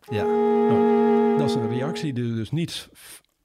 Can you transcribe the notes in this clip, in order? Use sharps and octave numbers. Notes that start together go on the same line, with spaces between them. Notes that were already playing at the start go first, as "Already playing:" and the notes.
A#3 G#4